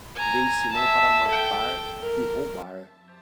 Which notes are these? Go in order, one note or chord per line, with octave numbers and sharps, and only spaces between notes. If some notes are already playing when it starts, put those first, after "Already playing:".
G#5 A#5
E5 A5
A4 G5
A#4